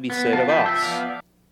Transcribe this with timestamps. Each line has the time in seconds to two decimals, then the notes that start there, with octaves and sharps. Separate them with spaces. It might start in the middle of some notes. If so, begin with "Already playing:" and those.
0.10 B3
0.33 F3 F5 A5
0.49 G5 B5
0.58 F3 A5
0.66 E5 G5
0.76 E5
0.82 B3 D5 F5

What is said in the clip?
be said of us.